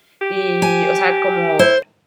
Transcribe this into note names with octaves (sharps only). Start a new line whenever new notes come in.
G4
G#5
E4 C5